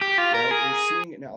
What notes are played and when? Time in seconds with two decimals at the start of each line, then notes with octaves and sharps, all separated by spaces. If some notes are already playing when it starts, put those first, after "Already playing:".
0.01 G4
0.18 F4
0.34 A#4
0.51 G#4